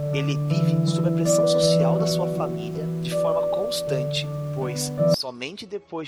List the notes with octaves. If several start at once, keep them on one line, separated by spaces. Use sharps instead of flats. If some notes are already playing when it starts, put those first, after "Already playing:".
Already playing: D3
D4
E3
E3
B3 D5
B4
E3
F#4
E3 F#4
E3 F#4
E3 B4
D4 D5
D4
D3
D4
B3
E3 D5